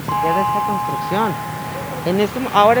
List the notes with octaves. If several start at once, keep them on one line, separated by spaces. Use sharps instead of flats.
G#5 C6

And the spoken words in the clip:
se queda esta construcción. En este, ahora